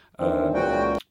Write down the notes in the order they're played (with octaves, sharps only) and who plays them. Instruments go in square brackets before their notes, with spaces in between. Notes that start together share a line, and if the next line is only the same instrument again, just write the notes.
[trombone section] D#3 E3 D4 [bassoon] C4
[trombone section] C#2 [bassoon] A#2 [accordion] F#4 G5